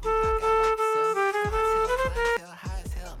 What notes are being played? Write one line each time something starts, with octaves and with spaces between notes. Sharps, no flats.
A4
A4
A4
G4
G#4
A4
B4
C5
A#4